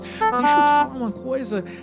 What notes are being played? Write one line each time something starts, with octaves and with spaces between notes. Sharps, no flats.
A4
B3
D4